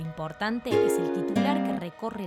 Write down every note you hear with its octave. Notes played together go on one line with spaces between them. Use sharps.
C#4 F4 G#4 A#4 C#5
G3 A#3 C4 D5